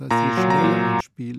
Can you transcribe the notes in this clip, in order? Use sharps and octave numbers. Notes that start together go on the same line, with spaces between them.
A#2 A#5
F#3
A#5
A#2